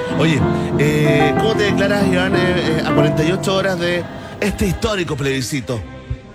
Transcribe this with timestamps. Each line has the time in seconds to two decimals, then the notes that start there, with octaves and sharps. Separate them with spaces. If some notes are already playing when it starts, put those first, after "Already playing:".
Already playing: B4
0.09 E1 E2 C3
0.40 F1 F2 D3 A3 F4
0.73 E2 D3 F3 A3
1.04 C2 C3 F3 E4
1.20 G4
1.37 F1 E2 C3 G4
1.53 F4
1.68 F2 C3 F3 A3
2.00 F1 F2 C3
2.31 F1 E2 D3 A3 F4
2.64 D2 C3 E3 A3
2.90 D4
2.96 G1 G2 D3 F3 E4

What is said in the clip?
Oye, eh, ¿cómo te declaras, Iván, eh, a 48 horas de este histórico plebiscito?